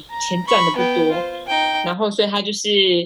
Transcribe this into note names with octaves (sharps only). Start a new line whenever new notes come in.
A#5
B5 C#6
B3 G5
F4 C5
D#4 G5